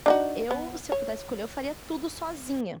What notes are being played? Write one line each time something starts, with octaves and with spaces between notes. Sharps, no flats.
D4 D#4 F#4
B3
C#5